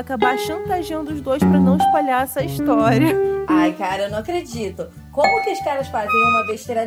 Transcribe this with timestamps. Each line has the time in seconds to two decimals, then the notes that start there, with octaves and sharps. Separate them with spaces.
0.22 G#4
1.42 F#2
1.80 G5
2.40 C#3
2.59 D4
2.86 C3
3.10 G4
3.49 D#4
5.24 G5
6.09 D#6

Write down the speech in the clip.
acabar chantageando os dois para não espalhar essa história. Ai, cara, eu não acredito. Como que os caras fazem uma besteira